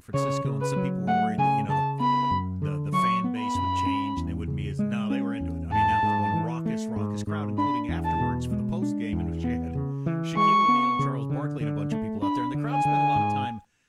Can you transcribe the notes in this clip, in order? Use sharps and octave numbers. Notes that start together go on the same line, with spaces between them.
C#3 C#5
C#3
B4
F#3
A3 F#5
C#3 G#5
C#3 A5
B3 B5
F#2
D3
F#3 C#6
B3
B5
F#2
C#4
E2
C#3
G#3
C#4
E2
G#2 A5
G#2
E3
A3
G#2
G#2
D4 B5
E2
A5
B2
G#3
D4
E2
B3
C#3
E3
G#3 C#6
B3
C#3
D3
D3
A3
D4 B5
D3
G#5
D3
G#2